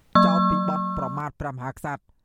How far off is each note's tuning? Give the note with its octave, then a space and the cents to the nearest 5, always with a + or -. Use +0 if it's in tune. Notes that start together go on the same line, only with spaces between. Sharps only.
F#3 +0 C#6 -30 E6 +30